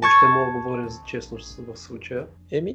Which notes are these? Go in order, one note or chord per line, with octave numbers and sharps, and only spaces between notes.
A5 C#6 G#6